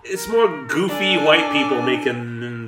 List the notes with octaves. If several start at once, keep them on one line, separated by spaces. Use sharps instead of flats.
A#4
C#4 D4 A4 G#5